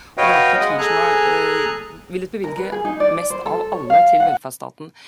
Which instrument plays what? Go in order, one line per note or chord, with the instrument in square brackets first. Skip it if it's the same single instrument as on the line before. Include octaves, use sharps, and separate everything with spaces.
[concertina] F#4 B4 C#5 D#5 F5 G5
G#3 D#5 F#5 D#6
G#4 A4 G#5 A#5 F#6
[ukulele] A#4
B4
G#4
D#4
D5
C5
A4
C#5
F5
F#5